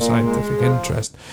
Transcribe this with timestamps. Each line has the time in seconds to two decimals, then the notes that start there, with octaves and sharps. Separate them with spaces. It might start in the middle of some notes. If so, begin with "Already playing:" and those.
Already playing: A#2
0.24 G#3
0.58 F3